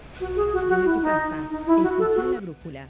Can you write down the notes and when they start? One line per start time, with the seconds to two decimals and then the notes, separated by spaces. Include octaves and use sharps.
0.20 F#4
0.36 G#4
0.53 F#4
0.68 F#4
0.85 E4
1.02 D#4
1.51 D#4
1.67 E4
1.82 F#4
1.99 A4
2.15 F#4